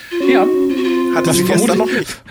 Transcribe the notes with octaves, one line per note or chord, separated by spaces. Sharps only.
F4
C#4 F#4
D#4
C#4
C4 F4
F#4
F4
C4
F#3
G#3
G#4
A#3 F#4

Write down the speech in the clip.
Ja. Hatte sie gestern noch nicht.